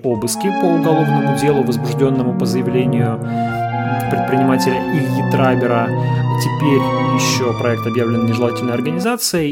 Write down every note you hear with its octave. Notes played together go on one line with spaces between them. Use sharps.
A3 A#5
G#5
C#4
G#5
D3 G5
D3
A#3
A#3
F#3
C#3
A#2 F#5
F5
A#2
G5
B3 G#5
F#3
C4 A5
B2
B2
B2
D#3 A#5
D#3 B5
C4 C#6
D#3
A2 D6
A2
B3
A2
B3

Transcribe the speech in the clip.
обыски по уголовному делу, возбужденному по заявлению предпринимателя Ильи Трабера. Теперь еще проект объявлен нежелательной организацией,